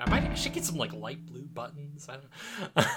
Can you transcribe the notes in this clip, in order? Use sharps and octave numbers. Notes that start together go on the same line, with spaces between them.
E3 D4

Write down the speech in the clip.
I might I should get some like light blue buttons. I don't